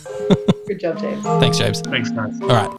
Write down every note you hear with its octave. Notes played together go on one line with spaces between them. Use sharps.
G#4 C5
G#3 C6
E3 G#4 A#4 F5 A5 D6
A#3 C4
G4 D5 B5 C6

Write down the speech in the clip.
Good job, James. Thanks, James. Thanks, guys. All right.